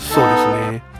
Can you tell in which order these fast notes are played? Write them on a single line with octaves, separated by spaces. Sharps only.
A4 D#4 B3